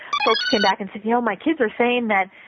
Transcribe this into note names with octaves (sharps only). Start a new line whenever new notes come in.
D6
G#5
C#6
G#6
F#6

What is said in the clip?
folks came back and said, you know, my kids are saying that